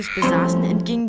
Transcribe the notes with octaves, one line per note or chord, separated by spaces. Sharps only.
A2 F3 G3 C4 C#4 C6